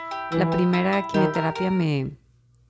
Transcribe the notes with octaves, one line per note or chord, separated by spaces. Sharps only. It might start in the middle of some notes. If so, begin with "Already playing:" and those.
Already playing: E4
G4
E3 E4
G4
E4
E4
D#3 G4
A#4
A#4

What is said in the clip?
La primera quimioterapia me,